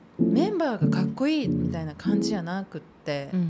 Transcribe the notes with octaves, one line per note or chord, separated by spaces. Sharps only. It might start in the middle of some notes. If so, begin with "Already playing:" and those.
F3 A3 C#4 E4
D3 F#3 A3 C#4
F2 C#3 F3 A#3 D4
E3 A3 C4 E4 G#4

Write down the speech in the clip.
メンバーがかっこいいみたいな感じじゃなくって、うん。